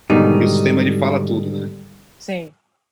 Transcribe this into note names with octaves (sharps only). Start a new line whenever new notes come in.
G#2 B2 D3 D#3 G3 D#4